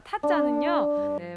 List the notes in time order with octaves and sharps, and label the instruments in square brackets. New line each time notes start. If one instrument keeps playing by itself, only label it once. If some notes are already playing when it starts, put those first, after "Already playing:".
[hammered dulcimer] D4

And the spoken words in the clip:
타짜는요. 네, 네.